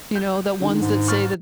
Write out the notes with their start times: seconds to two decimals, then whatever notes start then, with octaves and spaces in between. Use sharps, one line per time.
0.15 G6
0.60 D3 D#3
0.82 G#2
1.08 C#6 F6 A6